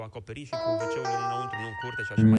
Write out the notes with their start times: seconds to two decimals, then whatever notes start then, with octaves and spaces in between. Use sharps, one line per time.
0.53 E4
0.80 A#4
1.05 G4
1.53 A#5
1.82 F#6
2.18 A2